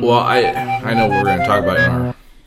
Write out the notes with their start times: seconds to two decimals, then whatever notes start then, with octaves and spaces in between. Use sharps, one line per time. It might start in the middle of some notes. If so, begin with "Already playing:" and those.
Already playing: B2
0.31 G5
0.43 G5
0.54 G5
0.67 G5
0.78 C3
0.94 G5
1.10 G#5
1.26 G5
1.38 F5
1.51 D#5
1.62 D5
1.74 B2 C#5